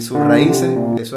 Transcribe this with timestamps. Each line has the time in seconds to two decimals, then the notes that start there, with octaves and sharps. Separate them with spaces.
0.15 D3
0.45 C3
0.76 A#2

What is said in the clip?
sus raíces, eso